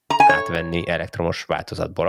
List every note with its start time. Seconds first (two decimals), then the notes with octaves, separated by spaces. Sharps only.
0.10 A#5
0.20 G#5
0.29 C#5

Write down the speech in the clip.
átvenni elektromos változatból.